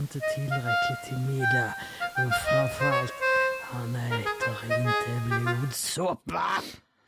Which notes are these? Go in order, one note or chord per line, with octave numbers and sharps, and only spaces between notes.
D#5
F5
F5
G5
F5
G5
F5
D#5
C5
C#5
C5
A#4
G#4
C5
D#5
G#4
G4
F4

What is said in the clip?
inte tillräckligt till middag. Och framförallt, han äter inte blodsoppa!